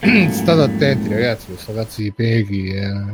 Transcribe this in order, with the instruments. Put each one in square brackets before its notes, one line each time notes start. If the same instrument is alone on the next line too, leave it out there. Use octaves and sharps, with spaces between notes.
[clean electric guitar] F2 G#2 F#3 A3 A#3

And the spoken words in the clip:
State attenti ragazzi, questo cazzo di peghi, eh,